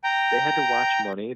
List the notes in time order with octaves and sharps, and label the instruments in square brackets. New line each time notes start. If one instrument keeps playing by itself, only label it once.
[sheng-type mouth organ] G5 A#5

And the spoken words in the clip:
they had to watch money.